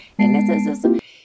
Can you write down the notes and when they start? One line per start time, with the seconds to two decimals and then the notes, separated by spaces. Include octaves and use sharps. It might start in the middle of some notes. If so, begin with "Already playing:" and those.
0.19 G#3 B3 A5 C7 D7
0.84 A#3 C4 E4 F4 G4